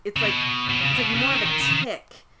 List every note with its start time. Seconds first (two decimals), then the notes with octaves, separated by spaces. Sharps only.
0.17 C#3
0.24 B2
0.69 B2
0.82 C#3
0.94 B2
1.14 C#3
1.30 D#3
1.46 D#3
1.60 C#3
1.70 D#3